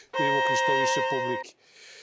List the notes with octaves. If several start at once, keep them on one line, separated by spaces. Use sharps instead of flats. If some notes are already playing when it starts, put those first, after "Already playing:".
C5 A#5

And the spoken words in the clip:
privukli što više publike.